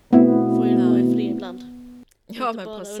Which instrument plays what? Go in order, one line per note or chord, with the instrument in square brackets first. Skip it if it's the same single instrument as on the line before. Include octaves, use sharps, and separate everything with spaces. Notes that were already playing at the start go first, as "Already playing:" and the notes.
[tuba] B2 [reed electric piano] A3 C4 E4 [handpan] B3